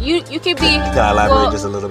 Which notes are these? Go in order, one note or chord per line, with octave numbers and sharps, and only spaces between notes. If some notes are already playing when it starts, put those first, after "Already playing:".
C2 F#2 D4 G5 A5 G#6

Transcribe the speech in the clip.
You you can be. Can I elaborate well, just a little